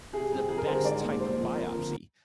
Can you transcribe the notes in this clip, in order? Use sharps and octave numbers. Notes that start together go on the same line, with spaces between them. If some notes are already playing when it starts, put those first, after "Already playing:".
C3 G#4
G3 C4
F2 G#4
A#4
D3 G3 C4 C5
G#2 D5
G3 A#3
A#2 C5
F3 A#3
F2 A#4
D3 F3